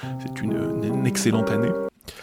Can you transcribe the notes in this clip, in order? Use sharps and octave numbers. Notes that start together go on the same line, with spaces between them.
C3
E3 G#3
G3
C#4 G4 A#4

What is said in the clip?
c'est une, excellente année.